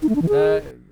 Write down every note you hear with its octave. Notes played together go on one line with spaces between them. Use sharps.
D#4
A3
D4
E3
G#4